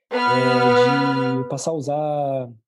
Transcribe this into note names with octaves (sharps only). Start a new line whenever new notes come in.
B3 B4 F6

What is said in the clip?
é, de passar a usar